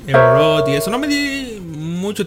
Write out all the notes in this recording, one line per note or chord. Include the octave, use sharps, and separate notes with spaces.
A#4 C5 C#5 E5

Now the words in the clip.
Evorot y eso. No me di mucho